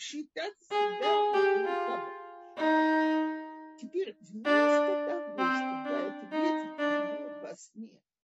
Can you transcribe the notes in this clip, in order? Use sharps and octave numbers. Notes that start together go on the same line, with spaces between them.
G#4
G#4
G4
F4
D#4
D4
C4
D4
D#4
D4